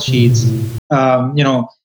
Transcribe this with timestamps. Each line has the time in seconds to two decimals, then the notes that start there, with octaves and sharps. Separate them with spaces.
0.08 C3
0.16 A#2
0.23 B2
0.31 A#2
0.39 A2